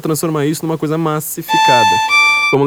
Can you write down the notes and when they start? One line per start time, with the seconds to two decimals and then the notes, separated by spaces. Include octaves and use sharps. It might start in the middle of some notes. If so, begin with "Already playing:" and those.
1.50 A5
2.10 D6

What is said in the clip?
transformar isso numa coisa massificada. Vamos